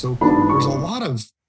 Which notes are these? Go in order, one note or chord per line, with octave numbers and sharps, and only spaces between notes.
G#2 E3 B3 D4 B5
C#6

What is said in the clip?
So there's a lot of